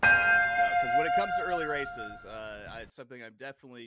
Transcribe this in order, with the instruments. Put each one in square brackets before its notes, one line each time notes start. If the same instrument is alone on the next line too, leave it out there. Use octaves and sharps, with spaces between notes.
[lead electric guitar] F5 [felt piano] G6 D#7